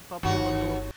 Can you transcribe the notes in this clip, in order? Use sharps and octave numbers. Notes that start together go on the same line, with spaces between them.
G1 D#2 F#4